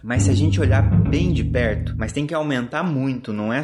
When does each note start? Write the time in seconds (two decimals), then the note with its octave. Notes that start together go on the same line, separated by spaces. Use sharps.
0.16 F1 E2 G2 C#4
0.64 D1 D#2 G#2
0.91 G#1 G#2 D#3 F3
1.05 E1 A1 D#2 C#4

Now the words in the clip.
Mas se a gente olhar bem de perto, mas tem que aumentar muito, não é